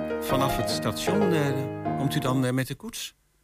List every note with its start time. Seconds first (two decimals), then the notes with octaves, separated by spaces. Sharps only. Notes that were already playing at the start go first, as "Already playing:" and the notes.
Already playing: D#2 D#3 D#5
0.10 A#4
0.29 G#2 F3 D#5
0.39 G#5
0.49 F5
0.59 D#5
0.68 D#2 D#3
1.07 G#2 D#3 G#4
1.14 A#4
1.21 G#4
1.46 G#2 D#3
1.85 D#2 D#3 F4
2.27 D#3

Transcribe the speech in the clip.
vanaf het station eh, komt u dan met de koets?